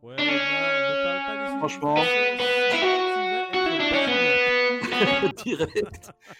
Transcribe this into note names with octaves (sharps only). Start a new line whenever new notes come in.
D4
C#4
B3
B3
E4
F#4
F#4
E4
D4
C#4
B3
B3
C#4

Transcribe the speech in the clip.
Ouais, Audemars, ne parle pas des sujets Franchement. qui passent, sinon tu vas être ban. Direct.